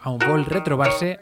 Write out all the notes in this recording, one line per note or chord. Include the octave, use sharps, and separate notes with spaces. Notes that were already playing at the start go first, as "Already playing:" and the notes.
D#3 F#4 A#4
D#3
D#3 A#4 C#5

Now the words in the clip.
on vol retrobar-se